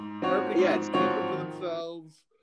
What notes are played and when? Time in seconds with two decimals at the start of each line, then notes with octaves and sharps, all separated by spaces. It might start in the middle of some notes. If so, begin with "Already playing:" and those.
Already playing: G#2
0.22 F3 C4 F#4 C#5
0.58 G#2
0.93 F3 C4 F#4 C#5
1.30 D#3